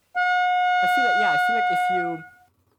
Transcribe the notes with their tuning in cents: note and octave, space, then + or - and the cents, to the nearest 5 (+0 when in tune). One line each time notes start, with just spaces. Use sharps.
F#5 -40